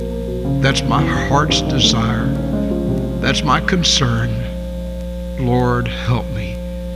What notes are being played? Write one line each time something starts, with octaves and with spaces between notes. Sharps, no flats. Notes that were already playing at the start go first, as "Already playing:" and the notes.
Already playing: B2 A#3
A#3
B2
C#3
A#3
C#3
E2
G2
D#3
G2
D#3
A3
A3
C#3
C#4
G#3
F3
C3
G#3
G#3